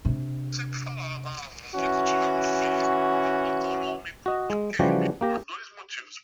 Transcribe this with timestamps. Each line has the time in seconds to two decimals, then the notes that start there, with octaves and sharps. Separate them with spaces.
0.05 C3 D4
1.75 E3 C#4 F#4
4.26 F#4 D#5
4.50 G#3
4.79 C#3 E3 F3 G3 F#4 G4
5.21 A#3 G4 A#5